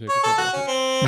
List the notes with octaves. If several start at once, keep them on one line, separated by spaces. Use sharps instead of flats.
C#5
A4
F#4
C#4
C4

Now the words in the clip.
mir zerbrochen.